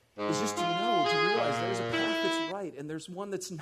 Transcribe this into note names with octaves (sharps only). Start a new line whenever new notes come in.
G#2
F4
G#4
A#2
E4